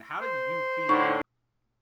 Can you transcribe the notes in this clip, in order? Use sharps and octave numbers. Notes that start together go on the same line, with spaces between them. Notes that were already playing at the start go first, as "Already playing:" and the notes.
C5
A2 D3 D#4 C#6